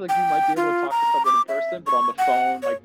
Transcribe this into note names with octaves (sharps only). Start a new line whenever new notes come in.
G5
F4
A#5
D6
E5
C#6
F#5
C#5